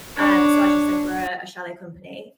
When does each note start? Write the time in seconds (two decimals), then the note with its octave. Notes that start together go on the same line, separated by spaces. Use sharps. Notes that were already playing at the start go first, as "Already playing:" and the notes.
0.17 D4 C#5